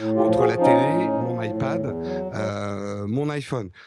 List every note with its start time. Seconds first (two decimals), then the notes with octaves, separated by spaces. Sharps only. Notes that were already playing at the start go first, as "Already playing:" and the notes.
Already playing: A2
0.16 F4 G4
0.24 F3
0.39 F#4 G#4
0.54 F3
0.61 C#4 D#4
0.83 A2
1.13 F3
1.43 A2
1.73 E2
2.03 F#3
2.32 F#3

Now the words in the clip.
entre la télé, mon iPad, euh, mon iPhone